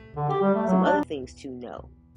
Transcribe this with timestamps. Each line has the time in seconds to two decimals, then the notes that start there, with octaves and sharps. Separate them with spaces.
0.16 D3
0.29 G4
0.41 G3
0.54 A3
0.67 F#3
0.84 D4